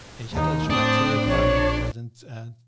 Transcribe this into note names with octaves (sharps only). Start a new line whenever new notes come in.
D#2 D#4
A2 C4 D4 D#6
A#1 C#5